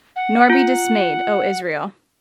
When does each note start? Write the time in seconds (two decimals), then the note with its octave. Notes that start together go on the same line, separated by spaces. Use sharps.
0.16 F#5
0.50 F4 A#5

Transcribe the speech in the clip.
nor be dismayed, O Israel.